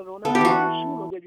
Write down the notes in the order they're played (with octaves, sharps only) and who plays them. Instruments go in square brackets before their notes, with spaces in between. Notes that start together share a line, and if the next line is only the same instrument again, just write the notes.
[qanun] B3 A4
G4
E3 F#4